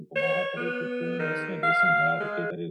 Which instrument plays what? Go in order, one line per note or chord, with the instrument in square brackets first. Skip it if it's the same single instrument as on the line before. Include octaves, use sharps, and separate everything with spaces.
[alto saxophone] C#5
B3
D#3
F5
G#3